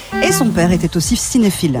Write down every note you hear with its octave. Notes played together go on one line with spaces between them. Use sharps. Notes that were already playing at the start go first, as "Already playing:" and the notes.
A3 G4
E3
A3
E3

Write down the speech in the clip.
et son père était aussi cinéphile.